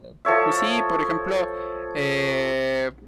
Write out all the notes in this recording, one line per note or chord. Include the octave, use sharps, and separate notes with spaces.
F3 A4 C#5 E5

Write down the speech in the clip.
de... Pues sí, por ejemplo, eh,